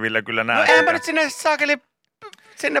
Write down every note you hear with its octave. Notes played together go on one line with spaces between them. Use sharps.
B4 A5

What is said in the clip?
Ville kyllä näet No eihän sitä. mä nyt sinne saakeli sinne